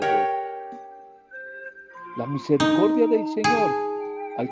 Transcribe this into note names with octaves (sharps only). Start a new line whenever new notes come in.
G4 A#4 C#5 D#5 F#5 G5
D#4
G#4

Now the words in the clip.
error. La misericordia del Señor al